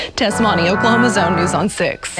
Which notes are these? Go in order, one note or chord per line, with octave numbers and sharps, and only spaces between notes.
F#2 D3 F#3 B4
B2 F#3 A3 B4
F#2 D3 G3 A4